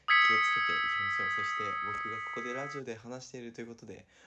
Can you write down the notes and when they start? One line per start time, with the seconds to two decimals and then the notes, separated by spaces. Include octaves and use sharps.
0.08 D#6 E6 G#6 B6 C#7